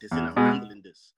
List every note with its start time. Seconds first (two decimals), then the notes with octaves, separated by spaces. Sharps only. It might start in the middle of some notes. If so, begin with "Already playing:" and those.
0.11 E2
0.36 B2 G#3